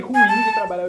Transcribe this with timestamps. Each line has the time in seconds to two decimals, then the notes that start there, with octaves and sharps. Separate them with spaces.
0.14 G#5
0.28 A5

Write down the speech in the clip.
ruim de trabalhar